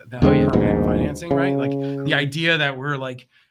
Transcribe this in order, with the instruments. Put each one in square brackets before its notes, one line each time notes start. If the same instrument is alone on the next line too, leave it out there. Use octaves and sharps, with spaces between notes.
[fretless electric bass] E2 D3 G#3 C4
D#1 A#1 G#2 B2
C#3